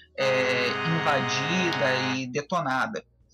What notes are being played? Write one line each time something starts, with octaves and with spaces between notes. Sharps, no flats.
G#2 C3 G#4 D#5 F#5 A#5